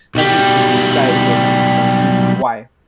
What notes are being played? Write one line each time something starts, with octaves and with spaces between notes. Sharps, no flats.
B1 G3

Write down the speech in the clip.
但是其实，在我们城市以外，